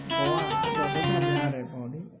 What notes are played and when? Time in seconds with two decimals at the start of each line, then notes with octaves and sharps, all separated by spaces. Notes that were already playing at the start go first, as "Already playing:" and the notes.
Already playing: C#3
0.11 E4
0.23 D2 F4
0.38 G4
0.50 A4
0.63 G3 A#4
0.75 A4
0.83 G4
0.96 G4
1.03 C#3 F4
1.22 F4
1.36 D4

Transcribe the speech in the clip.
ဘဝတော့ဒုက္ခများတယ်ပေါ့လေ